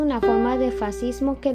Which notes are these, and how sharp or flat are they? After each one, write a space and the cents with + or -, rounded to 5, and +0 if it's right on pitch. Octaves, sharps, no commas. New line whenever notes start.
G4 +5